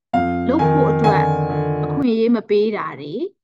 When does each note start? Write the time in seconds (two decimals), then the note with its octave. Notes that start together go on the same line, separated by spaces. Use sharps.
0.13 F2 F5
0.59 D#3 G#5
1.04 D3 G#5
1.50 D3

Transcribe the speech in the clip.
လုပ်ဖို့အတွက်အခွင့်အရေးမပေးတာတွေ